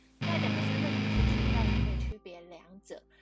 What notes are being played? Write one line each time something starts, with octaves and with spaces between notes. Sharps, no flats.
D#2 G#2
B1 A#2